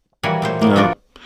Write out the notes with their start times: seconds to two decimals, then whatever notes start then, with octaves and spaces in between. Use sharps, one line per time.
0.23 E3 F#3 G3 A#3 F#5 G#5
0.42 A#2 A3 C5
0.62 A#3 B3
0.76 F3 D4 F4 F#4 D5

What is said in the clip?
Ja.